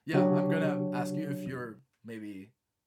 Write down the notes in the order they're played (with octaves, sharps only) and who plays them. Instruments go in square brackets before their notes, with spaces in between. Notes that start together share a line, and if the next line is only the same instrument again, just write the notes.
[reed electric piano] C#3 F#3 D4 F#4 G4 C#5